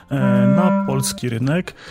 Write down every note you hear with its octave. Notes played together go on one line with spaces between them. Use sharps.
G3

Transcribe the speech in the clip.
na polski rynek.